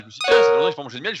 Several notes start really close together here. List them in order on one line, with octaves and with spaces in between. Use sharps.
D#6 F#5 C#5 A#4